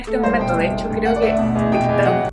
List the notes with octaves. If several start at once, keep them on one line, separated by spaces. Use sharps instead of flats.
A3 A4
C2 C5
B2 G5
C2
D2
D2
D2 F#5
D5
D2 E5
B2
E2
B2 G5
E2
F#3 F#5